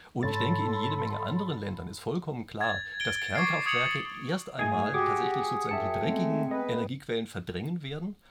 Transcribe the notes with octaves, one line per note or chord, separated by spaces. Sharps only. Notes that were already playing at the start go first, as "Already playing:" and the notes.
G#2 A4 C#5 B5 C6 A6
G#6 A6
D7 G7
C#6 D6 G#6 A6 C7 D7
C#6 D#6 G#6 C#7 F7 F#7
G#2 G#3 A3 G#4 G#5
F#4 G4 F#5 D6 D#6
F#2 C#4 E5 G5 A5 C#7
G#3 A3 B3 C4
B4 D#5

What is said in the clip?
Und ich denke, in jede Menge anderen Ländern ist vollkommen klar, dass Kernkraftwerke erst einmal tatsächlich sozusagen die dreckigen Energiequellen verdrängen werden.